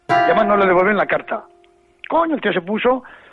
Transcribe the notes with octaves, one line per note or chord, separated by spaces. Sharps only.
E4 F4 G4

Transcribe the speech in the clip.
Y además no le devuelven la carta. Coño, el tío se puso